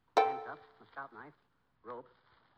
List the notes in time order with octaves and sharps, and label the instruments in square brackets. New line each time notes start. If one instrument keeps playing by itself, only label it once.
[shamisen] A4 G5